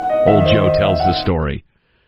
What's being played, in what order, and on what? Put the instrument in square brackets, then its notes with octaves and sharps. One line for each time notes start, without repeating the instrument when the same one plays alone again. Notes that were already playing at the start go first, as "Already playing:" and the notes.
Already playing: [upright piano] F#5
D#5
[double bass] D#3 [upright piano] E5
[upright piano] D#5
C5
D#5
E5
F#5